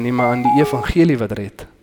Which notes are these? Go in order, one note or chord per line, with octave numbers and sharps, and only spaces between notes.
F#5
G#5
G#4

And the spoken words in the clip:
nie, maar aan die evangelie wat red.